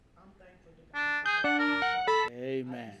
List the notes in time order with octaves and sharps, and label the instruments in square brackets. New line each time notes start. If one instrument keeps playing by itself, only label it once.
[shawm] D4
[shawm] G#4 [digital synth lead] G6
[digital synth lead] D4 [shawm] F#5
[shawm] A#4
[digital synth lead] F#5
[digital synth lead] A4 [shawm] B5